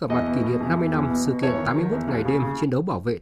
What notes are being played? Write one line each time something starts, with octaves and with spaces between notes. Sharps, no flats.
E2 D#5
B2
B2
E2
E2
E2
B2
B2
E2 C#5
D#3
D#3
E2
D#2
C#3
C#3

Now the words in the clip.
gặp mặt kỷ niệm 50 năm sự kiện 81 ngày đêm chiến đấu bảo vệ